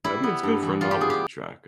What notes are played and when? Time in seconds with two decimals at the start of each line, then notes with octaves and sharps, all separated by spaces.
0.04 G3 E4
0.23 B3
0.43 G2
0.63 E3
0.81 G3 F4
0.91 G4
1.01 B3 G#4
1.10 G4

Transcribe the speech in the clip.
I mean, it's good for a novelty track.